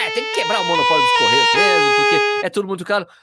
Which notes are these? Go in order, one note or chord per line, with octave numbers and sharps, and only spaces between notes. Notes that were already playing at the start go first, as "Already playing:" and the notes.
Already playing: A4
A#4
B4
A#4
G#4